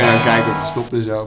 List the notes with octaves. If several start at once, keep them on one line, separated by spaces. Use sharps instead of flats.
D#3 B3 C#4 E4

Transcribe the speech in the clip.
en dan Oh. kijken of die stopt en zo.